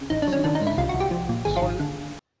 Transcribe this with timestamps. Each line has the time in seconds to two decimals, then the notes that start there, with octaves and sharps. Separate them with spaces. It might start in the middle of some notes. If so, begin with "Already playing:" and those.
Already playing: C#3
0.10 A1 D#4
0.22 D4
0.27 F#3
0.32 C#4
0.44 D#3 D4
0.55 D#4
0.61 G#2
0.67 E4
0.78 C2 F4
0.89 F#4
0.94 C2
1.00 G4
1.11 F3
1.29 A#2
1.45 G#1 G#4
1.56 F4
1.62 G#1
1.79 D3